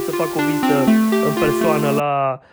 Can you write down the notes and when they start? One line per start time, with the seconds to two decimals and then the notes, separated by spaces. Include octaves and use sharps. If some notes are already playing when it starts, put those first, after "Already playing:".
Already playing: F4 G4
0.13 F4
0.39 D4
0.63 C4
0.87 A3
1.12 G4
1.37 F4
1.61 A3